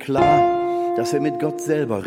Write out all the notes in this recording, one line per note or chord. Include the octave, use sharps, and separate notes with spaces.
F4 F5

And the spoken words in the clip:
klar, dass er mit Gott selber